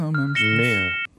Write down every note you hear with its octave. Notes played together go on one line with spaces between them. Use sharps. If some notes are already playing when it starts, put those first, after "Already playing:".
F6
A#6 C#7 E7 G7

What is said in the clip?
hein, même, je Mais euh,